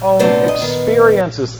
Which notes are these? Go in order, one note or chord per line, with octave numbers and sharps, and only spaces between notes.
F#2 C3 A3 B3 C4 D4
D#5
D#3 B3